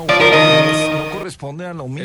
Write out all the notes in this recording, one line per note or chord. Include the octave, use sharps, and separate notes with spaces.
F3 D5
F3 A#4
D#3 D#5